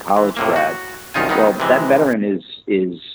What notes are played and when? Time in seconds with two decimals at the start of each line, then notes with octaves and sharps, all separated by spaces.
0.17 E3
0.37 A2 C3 A#3
0.56 F#4
1.14 C2 F#2 D#3 D#4 F4 G#5
1.29 D#3 F#3 B3 D#4
1.60 C3 E3 G#3